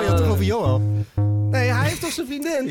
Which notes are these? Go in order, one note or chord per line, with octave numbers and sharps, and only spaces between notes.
G#2
F#2
G#2
G#2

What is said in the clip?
Je had Eh, toch over Johan? Nee, hij heeft toch zijn vriendin?